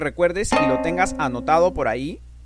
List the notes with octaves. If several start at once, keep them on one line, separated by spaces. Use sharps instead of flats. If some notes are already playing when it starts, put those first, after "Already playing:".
C4 C#4 D#5 A5